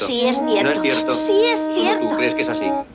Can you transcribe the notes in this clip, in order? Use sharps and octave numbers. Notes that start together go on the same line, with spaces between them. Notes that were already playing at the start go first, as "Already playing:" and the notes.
A#3
B3
C#4
D#4
C#4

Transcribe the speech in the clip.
Sí es cierto. No es cierto. Sí es cierto. ¿Tú crees que es así?